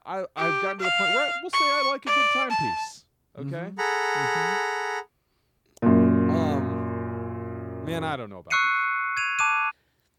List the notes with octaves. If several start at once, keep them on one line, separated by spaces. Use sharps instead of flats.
G4
F5
C#6
D5
A5
G#4 A4 F#5 A#5 B5
F#2 A#2
C#6 E6 F#6 C7 C#7 D#7
G#6 D#7 F7
A5 D6 F#6 D#7